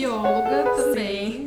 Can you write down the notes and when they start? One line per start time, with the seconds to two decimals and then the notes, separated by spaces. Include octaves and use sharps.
0.24 C#5 F#5
0.45 A4
0.52 G#4
0.66 B4
0.78 B4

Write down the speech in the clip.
bióloga também, Sim.